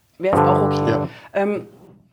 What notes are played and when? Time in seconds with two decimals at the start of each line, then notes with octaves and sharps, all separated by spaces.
0.33 G2 D3 F3